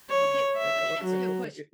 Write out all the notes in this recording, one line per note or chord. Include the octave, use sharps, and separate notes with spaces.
C#5
E5
F#3